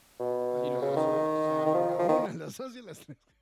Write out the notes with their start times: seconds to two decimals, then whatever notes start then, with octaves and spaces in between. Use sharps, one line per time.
0.19 B2
0.82 C#3
0.97 D#3
1.66 D#3
1.74 F3
1.99 F3
2.08 D#3